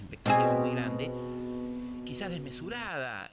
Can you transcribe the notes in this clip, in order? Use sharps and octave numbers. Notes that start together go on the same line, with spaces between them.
B2 C4 G#4